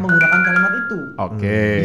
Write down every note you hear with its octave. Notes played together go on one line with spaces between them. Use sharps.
F#6
D7
F6
G#6
F6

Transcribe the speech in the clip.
menggunakan kalimat itu Oke.